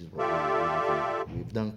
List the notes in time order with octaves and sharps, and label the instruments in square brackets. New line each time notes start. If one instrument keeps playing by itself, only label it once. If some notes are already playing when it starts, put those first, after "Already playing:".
[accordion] F4 G4 A4 D5 E5